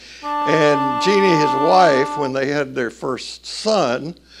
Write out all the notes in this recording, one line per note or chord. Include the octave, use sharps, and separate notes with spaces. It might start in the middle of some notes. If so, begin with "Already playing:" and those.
D4 A5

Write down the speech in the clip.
And Jeannie, his wife, when they had their first son,